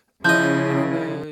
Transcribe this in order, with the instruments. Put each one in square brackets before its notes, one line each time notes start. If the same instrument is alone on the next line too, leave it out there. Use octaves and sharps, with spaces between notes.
[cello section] C#3 [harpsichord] F3 D#5 [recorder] E4 [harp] G6